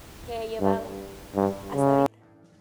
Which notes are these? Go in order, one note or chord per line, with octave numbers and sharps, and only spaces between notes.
G2
G2
C#3